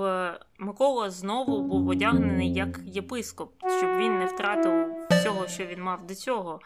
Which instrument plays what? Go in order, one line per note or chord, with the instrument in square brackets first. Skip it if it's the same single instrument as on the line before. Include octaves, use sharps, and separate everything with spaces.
[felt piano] C#4
F#2
F2
[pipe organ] F#4
E4
[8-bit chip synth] F3 D5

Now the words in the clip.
е, Микола знову був одягнений як єпископ, щоб він не втратив всього, що він мав до цього.